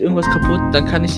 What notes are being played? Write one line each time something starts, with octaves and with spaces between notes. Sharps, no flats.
E1 A1 A#5 C6 G6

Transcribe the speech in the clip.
irgendwas kaputt, dann kann ich